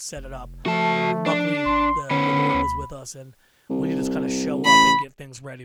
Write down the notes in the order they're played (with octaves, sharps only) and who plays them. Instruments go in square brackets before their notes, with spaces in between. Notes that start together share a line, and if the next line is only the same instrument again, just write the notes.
[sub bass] F1
[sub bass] F3 [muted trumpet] A3 [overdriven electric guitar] F#4 A5
[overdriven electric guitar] D4
[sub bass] G#1 [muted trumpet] C6
[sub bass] D3 [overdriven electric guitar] B3 C#4 [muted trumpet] B5
[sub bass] D2
[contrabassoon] C2
[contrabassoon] A1 [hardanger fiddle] B5